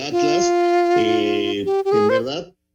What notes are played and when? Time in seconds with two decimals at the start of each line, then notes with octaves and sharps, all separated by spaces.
0.12 F4
1.65 G4
1.85 G4
1.92 G#4
2.09 C5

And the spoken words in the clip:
Atlas, eh, en verdad,